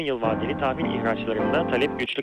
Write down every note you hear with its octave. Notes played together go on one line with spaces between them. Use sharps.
G1 F2 D#3
C2 A#2 A3 D4
G2 F3 A3 C4 G4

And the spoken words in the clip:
yıl vadeli tahvil ihraçlarında talep güçlü